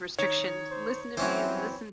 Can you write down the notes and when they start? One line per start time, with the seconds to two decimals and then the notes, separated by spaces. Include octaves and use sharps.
0.19 D#3 C#5
0.71 C5
1.17 E3 F#3 C4 C#4 E4 C5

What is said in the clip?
restriction. Listen to mu- listen